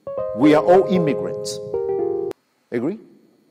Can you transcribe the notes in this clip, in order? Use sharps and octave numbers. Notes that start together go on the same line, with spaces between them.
C#5
C5 D#5
G#4 C5
C5 D#5
G#4 C5
G4 A#4
G4
F4 G#4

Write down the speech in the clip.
，We are all immigrants. Agree？